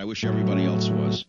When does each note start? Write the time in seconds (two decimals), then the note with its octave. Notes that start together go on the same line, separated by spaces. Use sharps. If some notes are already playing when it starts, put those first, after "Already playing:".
0.23 A2 F#3
0.51 C#4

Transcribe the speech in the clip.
I wish everybody else was.